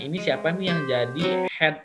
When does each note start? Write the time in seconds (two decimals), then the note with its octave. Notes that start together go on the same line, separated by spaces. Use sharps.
0.17 G#3
0.67 G4 C5
1.19 F#3 C4 C#5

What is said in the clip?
ini siapa nih yang jadi head